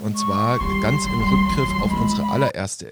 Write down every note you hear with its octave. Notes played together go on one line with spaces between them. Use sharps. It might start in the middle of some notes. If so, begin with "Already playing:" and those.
Already playing: G#3
C#6
G3 C6
F#3 C6
G3
G3
F3 C6
F#3
G#3
G#3 B5